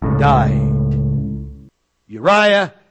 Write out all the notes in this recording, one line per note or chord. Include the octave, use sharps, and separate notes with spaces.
C#2 A2